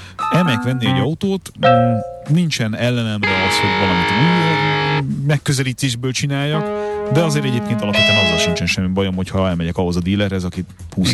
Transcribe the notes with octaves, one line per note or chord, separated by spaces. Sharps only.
A5 D#6 E6
B3
C3 B6
C5 C#5 F5 E6 G6 E7
G#4 A#4
G#3
E5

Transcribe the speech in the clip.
elmegyek venni egy autót, mm, nincsen ellenemre az, hogy valamit új megközelítésből csináljak, de azért egyébként alapvetően azzal sincsen semmi bajom, hogyha elmegyek ahhoz a dílerhez, akit 20